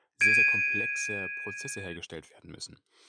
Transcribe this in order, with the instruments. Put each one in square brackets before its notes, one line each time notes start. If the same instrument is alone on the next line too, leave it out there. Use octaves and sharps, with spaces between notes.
[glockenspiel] G#6 D7 D#7